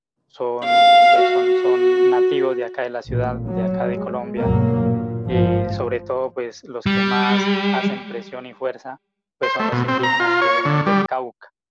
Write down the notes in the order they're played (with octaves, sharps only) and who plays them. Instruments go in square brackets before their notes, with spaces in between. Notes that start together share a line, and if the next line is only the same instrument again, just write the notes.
[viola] F5
F#4
[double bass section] A1 A#2
F#3
G#3
D2 G2 B2 F#3 A#3
A#2
G#1 G2 F3
[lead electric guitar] G3
[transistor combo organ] C5
A3
B2
C4
A#5
F4
C#5
D3
G3